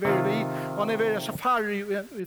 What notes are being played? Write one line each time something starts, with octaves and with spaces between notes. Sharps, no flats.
C3 D#3 F4